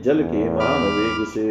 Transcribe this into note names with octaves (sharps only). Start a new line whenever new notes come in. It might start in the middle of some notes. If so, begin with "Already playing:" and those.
E2
B5 D6 F6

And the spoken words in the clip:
जल के महान वेग से